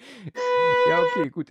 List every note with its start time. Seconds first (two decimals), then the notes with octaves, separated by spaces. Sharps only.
0.40 B4